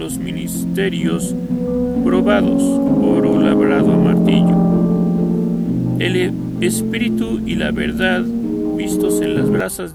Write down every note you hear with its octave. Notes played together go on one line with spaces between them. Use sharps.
C3 F3 A3 C4 E4
C3 F3 A3 C4 E4
D#3 F#3 B3
D#3 F#3 B3
F#3 A#3 C#4
F#3 A#3 C#4
D#3 G#3 C4 D#4
D#3 G#3 C4 D#4
C#3 F3 A3 D4 G4
C#3 F3 A3 D4 G4
F#3 A#3 D4 F4 A4
F#3 A#3 D4 F4 A4
B2 G3 C4 D#4
B2 G3 C4 D#4
A3 C4 F4 A4
A3 C4 F4 A4
C#3 F#3 A#3
C#3 F#3 A#3
F#3 A#3 D#4 G#4
F#3 A#3 D#4 G#4
C3 E3 G#3 C4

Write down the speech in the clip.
los ministerios probados, oro labrado a martillo. El espíritu y la verdad, vistos en las brasas